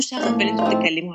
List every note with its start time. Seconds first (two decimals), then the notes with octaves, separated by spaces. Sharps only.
0.17 D#4
0.23 A2 F3 A3 A#3 C#4
0.59 F4
0.65 C4 D#4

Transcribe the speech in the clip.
شغف اللي أنتوا بتتكلموا